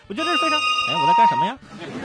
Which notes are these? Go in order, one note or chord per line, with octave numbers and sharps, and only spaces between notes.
D#6 F7
A#5